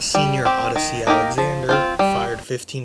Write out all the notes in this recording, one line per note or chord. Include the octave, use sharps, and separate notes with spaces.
G3
C4 G4
D#3
A#3 D#4 G4 A#4
F3
C4 F4 C5
G3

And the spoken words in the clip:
senior Odicci Alexander fired 15